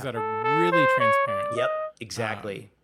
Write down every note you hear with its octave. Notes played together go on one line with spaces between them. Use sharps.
A4
A4
C5
C#5
D5
D#5